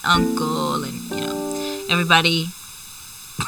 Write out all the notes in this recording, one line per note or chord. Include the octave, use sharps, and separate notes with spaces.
F3 A#3 C4 E4 A4
D4 G4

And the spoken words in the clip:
uncle and you know everybody.